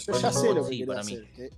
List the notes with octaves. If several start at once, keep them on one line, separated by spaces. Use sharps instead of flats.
B2 F#3 B4 D#5
B4
G#4 C#5
G#4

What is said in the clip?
Yo ya sé lo que querés hacer.